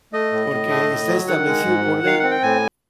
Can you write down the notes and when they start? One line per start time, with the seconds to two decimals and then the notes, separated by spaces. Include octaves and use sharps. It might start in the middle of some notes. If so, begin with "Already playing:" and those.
0.13 A3 D#5
0.32 A2
0.51 A2
0.70 A3
0.90 A2
1.09 F#3
1.28 D#3 F#5
1.47 G#3
1.66 G#2
1.85 D#3
2.04 D#3 F5
2.19 C4 F#5
2.31 G5
2.43 A2 G#5